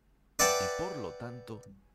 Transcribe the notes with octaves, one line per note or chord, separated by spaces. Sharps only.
B4 D5 E5 F#5 G5 A5